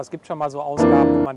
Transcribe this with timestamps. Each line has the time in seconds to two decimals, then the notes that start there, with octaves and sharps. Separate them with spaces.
0.77 F2 E3 A#3 D4 F4